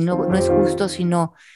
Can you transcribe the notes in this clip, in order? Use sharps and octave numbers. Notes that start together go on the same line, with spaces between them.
D#3 C4 F4
F2 G4 C5
D#3 C4 F4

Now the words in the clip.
no, no es justo, sino